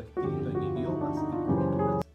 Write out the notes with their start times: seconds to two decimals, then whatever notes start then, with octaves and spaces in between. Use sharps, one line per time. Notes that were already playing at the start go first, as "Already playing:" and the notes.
0.17 F#4
0.24 G1 F2 D3 G4
0.40 G4
0.55 F#4
0.65 F4
0.76 E4
0.86 D#4
1.01 D4
1.17 D#4
1.32 F4
1.47 F#1 F#2 C#3 E3 G4
1.57 C5
1.68 C#5
1.79 G#4